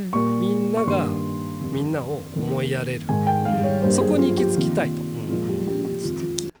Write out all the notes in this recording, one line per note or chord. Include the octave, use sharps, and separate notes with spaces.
A#2 G3 A#3 C#6
C#6
G2 D#3 A#3 C6
F2 D#3 G3
F2 D#3 A#3
G#2 D#3 G#3 G#5
G5
F5
C#5
G2 G3 A#3 C5
G#4
F4
G4
C3 D#3 A#3 F4
A#2 F3 G#3 F4
G4
G4
G4
F2 D#3 G#3 F4
F4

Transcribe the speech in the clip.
みんながみんなを思いやれるそこに行き着きたいと、素敵。